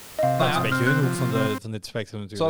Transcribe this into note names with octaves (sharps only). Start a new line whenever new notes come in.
D#5
C3 F5
F3 C#6
C3 D#6
C4 F6
C3 F#6
F3
C3
C4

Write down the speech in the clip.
Dat Nou is ja, een beetje hun hoek van, de, van dit spectrum natuurlijk.